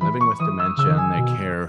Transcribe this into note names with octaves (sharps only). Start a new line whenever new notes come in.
E3 B5
C#6
E3 D#6
E6
C#3 E6
D#3
G#5
B2